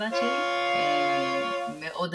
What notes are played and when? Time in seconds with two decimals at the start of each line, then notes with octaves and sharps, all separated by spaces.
0.12 F4 C#5 F5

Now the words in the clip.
הבת שלי, אה, מאוד